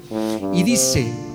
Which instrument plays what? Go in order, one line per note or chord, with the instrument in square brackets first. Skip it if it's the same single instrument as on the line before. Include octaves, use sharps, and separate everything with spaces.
[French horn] A2
G2
C3